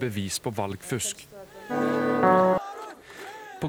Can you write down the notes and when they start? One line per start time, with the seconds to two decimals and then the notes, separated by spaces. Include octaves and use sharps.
1.70 A2 D3 B3
2.23 F#3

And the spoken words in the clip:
bevis på valgfusk. På